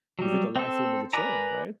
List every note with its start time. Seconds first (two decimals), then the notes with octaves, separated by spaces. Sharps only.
0.19 F#3 G3
0.56 C4 A4
1.13 A#4 B4 D5 G#5 A#5